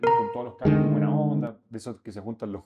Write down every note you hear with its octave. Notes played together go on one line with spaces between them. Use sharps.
A#4 A#5
D3 D#3 G#3